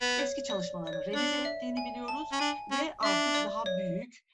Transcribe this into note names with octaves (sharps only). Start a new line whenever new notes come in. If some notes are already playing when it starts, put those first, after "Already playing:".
Already playing: B3
C#5
D5
D5
C#5
D4 D5
E5
G#5
A5
C#4
D4 G#5
C#4
D4 E5
D5
C#5